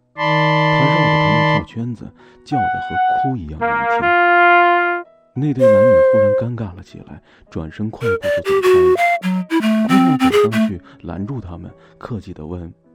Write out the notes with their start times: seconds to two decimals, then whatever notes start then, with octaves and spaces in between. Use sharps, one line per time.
0.18 D#3 D5 A5 B5 C6
2.52 F#5
3.60 A#3
4.02 F4
5.60 C5
8.02 A#4
8.22 D5
8.45 G4
8.62 F#4
8.97 F5
9.23 F#3
9.50 E4
9.62 A3
9.89 C4
10.20 C4
10.32 G#4
10.52 A3